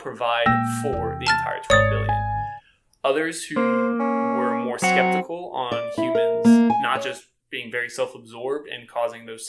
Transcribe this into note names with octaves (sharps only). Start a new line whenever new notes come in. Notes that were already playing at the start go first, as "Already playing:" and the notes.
A#2 G#3 G5 E6 A#6
E2 C3
A5 F6 A6
G#1 C#5 D5 D#6 A6
G#5
A#3 C5
C#4
F#3 C4 F#4
D5
E4
A#4
A#3
G#5
C#5